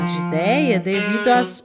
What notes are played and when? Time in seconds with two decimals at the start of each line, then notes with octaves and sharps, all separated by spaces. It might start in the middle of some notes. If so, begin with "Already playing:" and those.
Already playing: F3
0.94 G#3
1.34 F#3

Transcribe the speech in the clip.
de ideia devido aos,